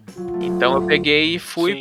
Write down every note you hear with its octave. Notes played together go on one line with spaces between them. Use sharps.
F#3 F4
A3
F#3
D2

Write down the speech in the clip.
Então eu peguei e fui Sim.